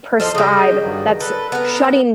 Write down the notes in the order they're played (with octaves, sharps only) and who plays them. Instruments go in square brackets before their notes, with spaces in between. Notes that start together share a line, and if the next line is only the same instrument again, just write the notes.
[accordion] E2 F3 F6 [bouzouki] A4 C5 D#5
[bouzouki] C#3 G3 [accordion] D#5
[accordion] G2 D#3 F#3
[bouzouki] A4 [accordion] B4
[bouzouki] B3 A#4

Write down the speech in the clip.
prescribe that's shutting